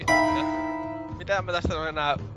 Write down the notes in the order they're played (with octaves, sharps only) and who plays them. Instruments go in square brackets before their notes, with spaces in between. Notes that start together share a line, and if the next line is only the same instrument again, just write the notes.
[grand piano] D#4 [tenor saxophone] E4 [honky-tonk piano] E5 F5 G5 [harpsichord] B5